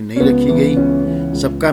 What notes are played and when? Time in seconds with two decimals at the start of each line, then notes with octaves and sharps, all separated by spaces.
0.16 C#4
0.20 C#2 B3
0.48 C#3 E3
0.76 C#2 C#4
1.04 C#3 E3
1.33 C#2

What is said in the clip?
نہیں رکھی گئیں، سب کا